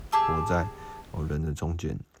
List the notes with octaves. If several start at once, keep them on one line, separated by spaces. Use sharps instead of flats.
G4 G#4 A5 E6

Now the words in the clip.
活在哦人的中间，